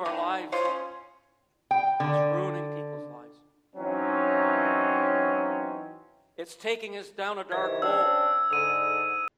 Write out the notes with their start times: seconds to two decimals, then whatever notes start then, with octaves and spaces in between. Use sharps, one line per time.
0.05 D3 D#3 B3
0.52 F4 C5 C#5 D#5
0.65 C#4
1.71 G5
2.00 D3
3.76 E3 F#3 C4 C#4 D#4
7.52 C3 D#3 E3 G#6
7.82 C#3 C4 D4 E6
8.50 G#2 D3 D#6 D#7